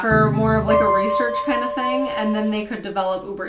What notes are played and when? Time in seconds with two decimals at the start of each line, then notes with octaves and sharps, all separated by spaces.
0.11 D#2 C3
0.68 D5 C6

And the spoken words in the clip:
for more of like a research kind of thing, and then they could develop Uber